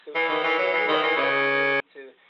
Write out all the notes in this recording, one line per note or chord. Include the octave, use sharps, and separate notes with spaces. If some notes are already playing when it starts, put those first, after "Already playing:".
E3
D#3
E3
F#3
E3
D#3
E3
C#3